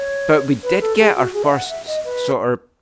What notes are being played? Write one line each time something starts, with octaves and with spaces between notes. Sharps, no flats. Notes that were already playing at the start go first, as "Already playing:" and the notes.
Already playing: C#5
B4
A4
G#4
F#4
G#4
E5
F#5
E5
D#5
B4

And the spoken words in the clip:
But we did get our first sort of